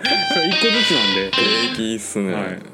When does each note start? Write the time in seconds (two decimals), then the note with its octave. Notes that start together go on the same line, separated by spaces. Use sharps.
0.06 G5
0.52 D#4
0.74 A#4 B4
1.34 C4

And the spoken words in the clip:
それ1個ずつなんで。ケーキいいっすね、はい。